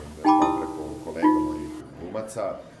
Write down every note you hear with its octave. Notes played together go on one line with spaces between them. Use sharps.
D#4 G4 G5 A5 B5 D6
E4 G4 A5 D#6 E6
D#4 F4